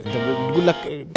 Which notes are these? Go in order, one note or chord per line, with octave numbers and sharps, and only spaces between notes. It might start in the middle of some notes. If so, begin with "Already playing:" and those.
G#2 C3 A#4
F4 G#4